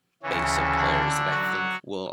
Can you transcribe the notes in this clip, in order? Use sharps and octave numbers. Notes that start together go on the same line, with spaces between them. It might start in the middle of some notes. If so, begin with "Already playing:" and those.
D2 C#3 E3 C#4
D3 D4
F#3 F#4